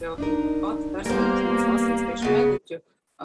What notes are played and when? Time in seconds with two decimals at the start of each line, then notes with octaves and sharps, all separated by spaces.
0.18 D4 D#4 A#4
1.05 G3 A#3 B3 A#4 C5
2.22 C#3 B3